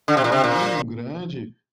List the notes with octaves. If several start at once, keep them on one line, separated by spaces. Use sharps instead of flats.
D3
C3
A#2
C3
A#2